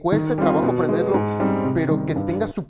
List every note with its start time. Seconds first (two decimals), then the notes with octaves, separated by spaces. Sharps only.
0.12 D#3
0.38 G3 C4 F4
0.63 B2
0.89 G#3 B3
1.14 G#2
1.40 G3 C4 D#4
1.64 C3
1.90 D#3 G3
2.16 G2